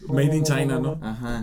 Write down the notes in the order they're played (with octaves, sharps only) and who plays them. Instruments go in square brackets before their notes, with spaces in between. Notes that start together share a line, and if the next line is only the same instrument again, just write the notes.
[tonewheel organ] D#3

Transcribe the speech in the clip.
Made in China, ¿no? Ajá.